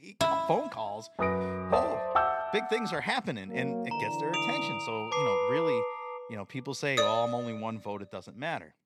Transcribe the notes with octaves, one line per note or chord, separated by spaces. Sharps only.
E4
F#2 B4 D#6 A#6 D7
C5 D5 E5 A5 D#6
E5 F#5 A5 D6 E6 G6
F#3 A#3
D3 E3 A#5
D#6 D7 F7
B4 A5 D6 C7
D5 D#6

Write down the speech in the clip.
e- ca- phone calls. Whoa big things are happening and it gets their attention. So you know really you know people say well i'm only one vote it doesn't matter.